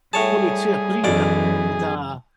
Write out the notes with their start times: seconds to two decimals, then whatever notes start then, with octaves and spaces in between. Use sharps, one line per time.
0.13 A2 G3 G#4 C#5 A5
1.04 B1 F#2 B2 E3 D5